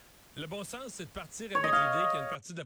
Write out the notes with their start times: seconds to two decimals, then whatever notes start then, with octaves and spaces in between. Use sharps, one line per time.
1.55 C#5
1.64 D#5
1.73 F5